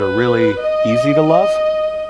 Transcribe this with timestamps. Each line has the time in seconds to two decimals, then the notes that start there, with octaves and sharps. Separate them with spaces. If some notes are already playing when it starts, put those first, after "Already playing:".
Already playing: B4
0.60 D#5
1.27 D#5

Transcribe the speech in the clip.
are really easy to love